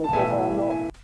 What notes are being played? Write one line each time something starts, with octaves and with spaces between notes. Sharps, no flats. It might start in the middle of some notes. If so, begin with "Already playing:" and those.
A5
B1 A2 E3 E5 G#5
G#5